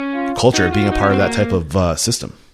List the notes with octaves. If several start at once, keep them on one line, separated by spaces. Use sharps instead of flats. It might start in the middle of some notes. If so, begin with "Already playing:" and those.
Already playing: C#4
F4
D#4 F#4
F4
D#4
C#4
C4
A#3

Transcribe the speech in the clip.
culture, being a part of that type of uh, system?